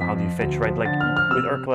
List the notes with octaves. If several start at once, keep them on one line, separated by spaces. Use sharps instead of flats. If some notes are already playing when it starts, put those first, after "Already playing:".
Already playing: F2 B6
F3
D2
F3
D3 A6
F6
F3
F6
C3 E6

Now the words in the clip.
how do you fetch, right? Like with Urql,